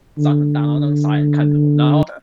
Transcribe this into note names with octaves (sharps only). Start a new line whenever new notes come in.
D3